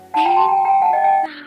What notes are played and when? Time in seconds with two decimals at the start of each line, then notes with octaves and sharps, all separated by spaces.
0.14 F#5 A5
0.25 G5 A#5
0.37 A5 C6
0.48 G5 A#5
0.65 G5 A#5
0.82 F#5 A5
0.93 D#5 G5
1.04 D#5 G5